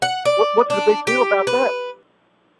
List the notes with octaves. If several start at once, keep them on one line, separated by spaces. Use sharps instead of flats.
F#5
D5
D4
G4
B4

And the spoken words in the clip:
What, what's the big deal about that?